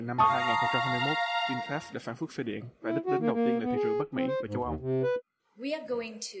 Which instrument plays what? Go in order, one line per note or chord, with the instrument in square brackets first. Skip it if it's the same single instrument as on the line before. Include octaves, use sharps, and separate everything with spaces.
[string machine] F5 A#5 [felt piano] A5 C#6 D#6
[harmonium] E4
F#4
A#3
A#3
B3
G#4
C4
C5
G#2
D#2
C3
B4